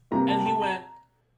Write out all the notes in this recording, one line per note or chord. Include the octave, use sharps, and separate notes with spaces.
C3 G3 A#3 A#5
A5
A5
A#5